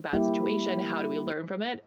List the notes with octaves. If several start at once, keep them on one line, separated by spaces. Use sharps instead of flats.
G3 A#3 E4 G4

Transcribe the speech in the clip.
bad situation. How do we learn from it?